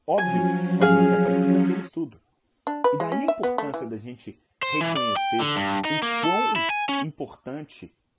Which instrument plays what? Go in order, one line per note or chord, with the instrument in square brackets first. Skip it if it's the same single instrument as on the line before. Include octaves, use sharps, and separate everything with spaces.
[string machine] F3 F#3 C#4 [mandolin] G#5
[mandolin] G#4 F5
[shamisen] D4
B4
G#3
C#4
E5
B3
A3
E3
[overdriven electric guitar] C5
E3
D5
G5
D3
G2
D#4
A#3
A4
E4
G#5
C#4